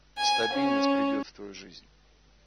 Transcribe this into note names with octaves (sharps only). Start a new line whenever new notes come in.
G#5
C#4